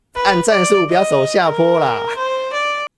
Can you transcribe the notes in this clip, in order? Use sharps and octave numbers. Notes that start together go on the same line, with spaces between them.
B4
D5
D#5
A#4
C5
D5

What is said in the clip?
按战术不要走下坡啦。